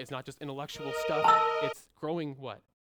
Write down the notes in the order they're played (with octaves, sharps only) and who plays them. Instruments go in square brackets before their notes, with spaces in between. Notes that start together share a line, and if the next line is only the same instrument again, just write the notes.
[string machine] A#4 D#5
[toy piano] A5 E6